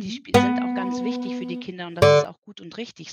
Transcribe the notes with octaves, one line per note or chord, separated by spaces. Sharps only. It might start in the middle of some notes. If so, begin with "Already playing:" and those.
B3
D3